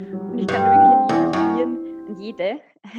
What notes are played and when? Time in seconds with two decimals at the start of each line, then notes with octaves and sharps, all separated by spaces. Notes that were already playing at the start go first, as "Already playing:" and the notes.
Already playing: F#3 G3
0.13 F#3
0.21 G3
0.29 F#3
0.41 F#3
0.49 G2 G3
0.75 D4
0.85 C4
1.09 E2
1.33 F#2